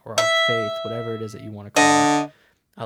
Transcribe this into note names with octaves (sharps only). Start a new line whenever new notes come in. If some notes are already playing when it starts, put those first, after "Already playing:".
E5
D3 D#5